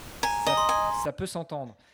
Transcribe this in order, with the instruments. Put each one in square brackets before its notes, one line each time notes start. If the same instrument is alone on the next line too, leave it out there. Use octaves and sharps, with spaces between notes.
[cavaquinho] G#5 [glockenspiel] A#5
[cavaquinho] D#5 [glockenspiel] A#5
[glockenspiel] C6
[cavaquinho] G#5